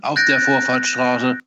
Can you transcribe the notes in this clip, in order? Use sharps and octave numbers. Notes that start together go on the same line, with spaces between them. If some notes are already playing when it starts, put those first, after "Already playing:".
F#6 G6 A6 A#6 D7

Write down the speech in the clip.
auf der Vorfahrtsstraße.